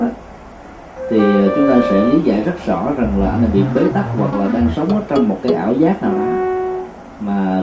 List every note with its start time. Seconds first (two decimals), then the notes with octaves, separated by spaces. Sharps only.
0.96 C5
1.18 G4
1.46 D5
3.04 C2
3.19 A#1
3.32 G#2
3.44 D#2
3.57 C3
3.76 D#4
3.91 C3
4.05 A#2
4.18 C#3
4.33 C#4
4.47 B3
4.61 E2
4.90 D3
5.16 G#4
5.48 G#3
6.06 F#4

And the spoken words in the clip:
đó, thì ờ, chúng ta sẽ lý giải rất rõ rằng là anh này bị bế tắc hoặc là đang sống ở trong một cái ảo giác nào đó mà